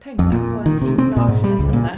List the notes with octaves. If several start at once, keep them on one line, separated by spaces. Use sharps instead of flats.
F2
A#2
D#3
C3
C4
A#2
G#2
G3
C#2
A#2